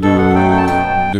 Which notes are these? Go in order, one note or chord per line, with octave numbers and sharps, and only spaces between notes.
B2 A4
F#5
F#3 A3 G5
G5
A5
B2 G5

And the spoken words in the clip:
de,